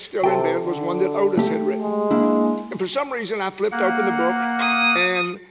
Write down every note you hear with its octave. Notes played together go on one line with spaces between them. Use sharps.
C3 A4 G5
D3
A3 G4
G#3
A#3 D4 E4
A#3 F#5
D#6